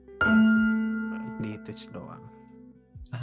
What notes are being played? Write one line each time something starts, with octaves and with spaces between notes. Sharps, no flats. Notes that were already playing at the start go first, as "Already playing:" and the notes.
A3 F6